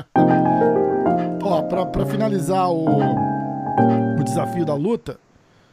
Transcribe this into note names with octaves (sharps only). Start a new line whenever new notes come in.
C3 F3 A#3 D#4 G5
G5
G#5
A#4
G4
G4
F3 C4 D#4 F5
D#5
F5
C#3 G3 C#4
C#3 G#3 C4 D#4 F5
G5
G#5
G#5
A#2 G3 A#3 C#4 G5